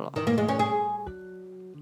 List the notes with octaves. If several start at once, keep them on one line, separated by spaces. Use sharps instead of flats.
D#3
A#3
G#3
C#4
G#4